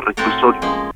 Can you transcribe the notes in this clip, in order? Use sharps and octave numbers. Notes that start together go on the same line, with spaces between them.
A2 C4 F#4 A4 A#4 F#5
F3 G#3 A#3 C#4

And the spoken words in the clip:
reclusorio.